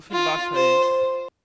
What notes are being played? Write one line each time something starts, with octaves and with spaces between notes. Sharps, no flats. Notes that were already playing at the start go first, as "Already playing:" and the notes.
F4
C5